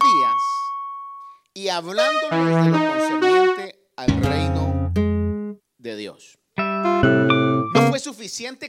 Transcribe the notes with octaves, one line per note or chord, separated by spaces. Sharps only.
C#6
D#5
E3
D#4
F#4
D#2 G#2 C#4
F2 C#3 C4
G#3
G3 E5
F4
A2 C3 F#6
D6
C#3 A#3 B3